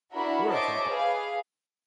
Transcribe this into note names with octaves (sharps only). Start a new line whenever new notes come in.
D4 E4 F#4 A#4 B5
C5 C#5 D#5 E5 A5 D6
G#4 B4 F5